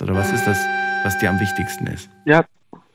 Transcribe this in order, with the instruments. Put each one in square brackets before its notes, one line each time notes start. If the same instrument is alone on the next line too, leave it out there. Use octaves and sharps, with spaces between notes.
[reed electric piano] G3 F#4 [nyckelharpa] G5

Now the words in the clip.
Oder was ist das, was dir am wichtigsten ist? Ja,